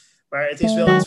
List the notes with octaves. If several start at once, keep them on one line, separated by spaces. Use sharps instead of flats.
A3
D#3 F#3 G#3 F#4